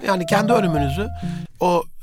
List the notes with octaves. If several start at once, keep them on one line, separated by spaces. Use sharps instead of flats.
E5
D3 F3 D5
F5
E5
E2 F5
D3 F3